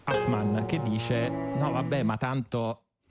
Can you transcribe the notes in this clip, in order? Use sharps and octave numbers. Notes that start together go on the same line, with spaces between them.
A#2 F#3 G#4 C5
E3 C#4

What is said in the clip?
Huffman che dice: No, vabbè, ma tanto